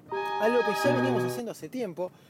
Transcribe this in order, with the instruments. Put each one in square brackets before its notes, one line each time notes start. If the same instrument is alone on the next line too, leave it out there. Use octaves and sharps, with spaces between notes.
[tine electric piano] G4 A#5 [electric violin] D#5 G#5
[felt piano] B2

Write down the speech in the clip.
algo que ya veníamos haciendo hace tiempo,